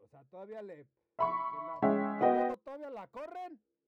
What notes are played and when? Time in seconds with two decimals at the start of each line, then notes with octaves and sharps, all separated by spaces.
1.19 E5 B5 C#6
1.82 G#3 C#4 C#5 E5 G5
2.21 B3 F#4 D#5 G5